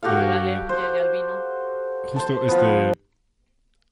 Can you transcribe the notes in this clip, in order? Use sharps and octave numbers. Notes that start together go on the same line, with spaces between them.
F#4 G4 A4 F5
C5
C5 A5
F3 B3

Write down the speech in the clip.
A ver, eh, dale un llegue al vino. justo este.